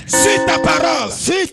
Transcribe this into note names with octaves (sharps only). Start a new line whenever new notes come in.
C#4 E4 C5 A#5 A6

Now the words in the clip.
sur ta parole, Sur